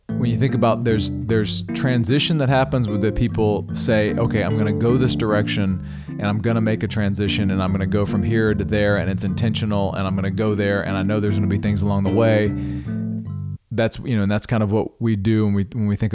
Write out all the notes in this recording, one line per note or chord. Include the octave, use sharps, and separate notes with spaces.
A#1 A2 E3 A3
A#2 G3 A#3 F4
E2 C3 G3 D4
G1 G2 F3
D3 F3 A#3 E4
E3 G3 C4 E4
D2 D3 G3
A2 G3 D4 F4 C5
G2 E3 A#3
F2 E3 A3
E2 D3 G3 A#3 D4
D3 A3 D4 A4
D2 D3 F3 A3 D4
A2 E3 A#3 D4
D2 D3 G3
D3 F3 C4 E4
G1 G2 F3 C4 F4
F2 C3 G3
F2 D3 F3 A#3 D4
G1 F2 E3 G3
D3 G3 A#3 F4
D2 D3 A3
A#1 A2 F3
G2 D3 F3 A3
F2 C3 E3
A1 A2 E3 G3
E3 A3 C4 E4
D3 G3 A#3 D4
G2 E3 G3 A#3 E4
G1 F2 D3 G3
A2 G3 D4 F4 A#4
D2 C3 G3 D4
A2 F3 A3
G2 D3 G3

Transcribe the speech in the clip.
when you think about there's there's transition that happens with that people say okay i'm going to go this direction and i'm going to make a transition and i'm going to go from here to there and it's intentional and i'm going to go there and i know there's going to be things along the way. That's you know and that's kind of what we do when we when we think